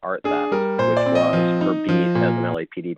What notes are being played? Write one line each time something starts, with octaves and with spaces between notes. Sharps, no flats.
D4 G#4
G3 A#4
A#2 C5
D5
C4
D#5
F3
D#4
F3
A#2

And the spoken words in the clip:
art theft, which was her beat as an LAPD